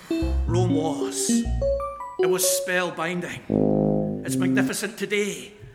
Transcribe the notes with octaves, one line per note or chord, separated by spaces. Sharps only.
E4
C2
A#2
C#4
G4
A#3
A#1
C#5
D6
B5
F#4
C#5
G#1
C3